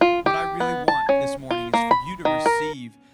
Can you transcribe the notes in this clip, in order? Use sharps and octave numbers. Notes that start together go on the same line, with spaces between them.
F4
G4
B3
A5
C#4
F4
A#3
B5
D#3
A#4